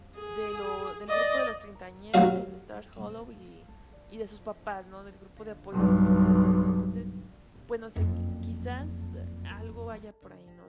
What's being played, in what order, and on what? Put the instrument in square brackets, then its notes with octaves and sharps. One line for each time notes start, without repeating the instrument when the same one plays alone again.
[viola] G#4
D5 D#5
[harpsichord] D#2 F#3 F#4 F5
[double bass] B1 G2
[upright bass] F#1 F2